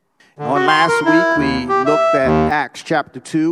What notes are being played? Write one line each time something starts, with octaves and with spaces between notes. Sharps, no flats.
D3
F#4
C6
A#4
E4
D#2
G4
E5
D#2